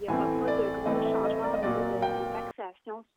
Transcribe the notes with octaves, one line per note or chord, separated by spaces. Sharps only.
A2 E3 A3 C4 G#5
D5
A2 E3 A3 C4 D#5
E5
D#5
D5
D#5
A#2 F#3 A#3 D5
G5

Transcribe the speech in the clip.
n'y aura pas de gros changements au niveau de, taxation